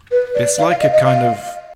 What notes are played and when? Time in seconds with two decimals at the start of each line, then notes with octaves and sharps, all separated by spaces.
0.11 B4
0.35 D5
0.59 F5
0.70 F5
0.81 D#5
0.94 D#5
1.06 F5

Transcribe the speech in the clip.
It's like a kind of